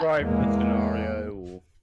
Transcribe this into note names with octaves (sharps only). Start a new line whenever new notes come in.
E2 G#3 A#3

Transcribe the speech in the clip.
Describe the scenario or